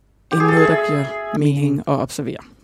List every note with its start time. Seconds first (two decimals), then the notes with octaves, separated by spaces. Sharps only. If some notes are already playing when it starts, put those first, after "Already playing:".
0.32 G4
0.40 G#4
0.48 A4
0.57 G#4
0.65 E5